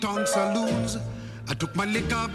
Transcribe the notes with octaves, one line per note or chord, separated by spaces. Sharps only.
A4 A#4 C#5 F5
D5 E5 F#5 G#5 C#6
C5 D5
B4
F#5